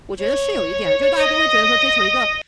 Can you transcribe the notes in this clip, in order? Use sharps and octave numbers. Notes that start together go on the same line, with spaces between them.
C#5
D#5